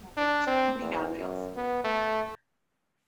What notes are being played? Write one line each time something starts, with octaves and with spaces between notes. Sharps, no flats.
D4
C4
E2
F#2
B3
A3